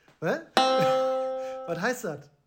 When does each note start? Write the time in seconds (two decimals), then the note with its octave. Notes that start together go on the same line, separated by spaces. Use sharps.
0.57 C4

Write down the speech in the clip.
äh? Was heißt das?